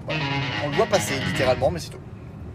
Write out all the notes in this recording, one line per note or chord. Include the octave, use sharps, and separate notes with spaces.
D#3
C#3
C#3
B2
G#2
G#2
G#2
G#2
F#2
G#2